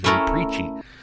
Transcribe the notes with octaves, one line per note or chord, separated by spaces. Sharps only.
A3 C#4 E4 A4 A#4